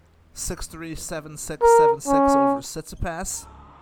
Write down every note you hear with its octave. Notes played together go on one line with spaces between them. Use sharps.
A#4
C#4